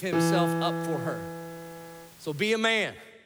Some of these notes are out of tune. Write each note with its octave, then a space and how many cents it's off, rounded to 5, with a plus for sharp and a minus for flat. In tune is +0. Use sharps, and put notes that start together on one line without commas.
E3 +15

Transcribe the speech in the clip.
himself up for her. So be a man.